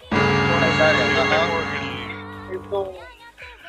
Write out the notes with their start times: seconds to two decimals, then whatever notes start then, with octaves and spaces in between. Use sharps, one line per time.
0.12 G1 D2 C#3 C#5 C7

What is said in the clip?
Son las series que yo tengo en el... Es un,